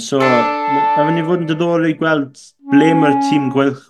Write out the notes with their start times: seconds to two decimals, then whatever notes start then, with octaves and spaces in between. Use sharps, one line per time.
0.20 D4 A4
2.62 C#4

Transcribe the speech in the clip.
so mae ma mynd i fod yn diddorol i gweld ble mae'r tîm gwylch